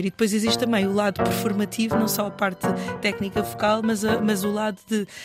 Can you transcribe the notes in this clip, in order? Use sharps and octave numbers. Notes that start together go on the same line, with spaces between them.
A#2 A#3 D5
F#5
A#2 F#3 A#3 E5
D3 G3 B3
B2 F#3 A#3 C#5
B4
A#4
A#2 A#3 F#4
G4
B4
D3 F#3 A#3 C#5
C#5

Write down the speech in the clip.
E depois existe também o lado performativo, não só a parte técnica vocal, mas, a- mas o lado de